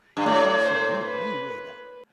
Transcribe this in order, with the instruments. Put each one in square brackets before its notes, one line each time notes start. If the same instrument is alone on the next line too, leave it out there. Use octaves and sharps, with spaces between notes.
[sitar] G2
[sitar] A2 [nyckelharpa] D5
[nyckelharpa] C5
B4